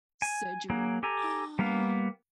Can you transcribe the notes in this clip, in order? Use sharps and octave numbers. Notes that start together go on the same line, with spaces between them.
G#5
F#3 A#3 G#4
G4 A4 G#5 A#5
G3 A#3 B3 F5